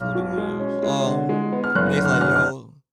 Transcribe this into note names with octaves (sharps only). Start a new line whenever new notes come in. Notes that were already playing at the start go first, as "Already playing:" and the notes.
Already playing: B1 F6
B2
G#3
C#4
G#3
D3
G#3
B3
F6
F#1 F#6
D3
F6
F#6
F#1 F6
F6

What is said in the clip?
Forty one years. Um, and they's like, yo,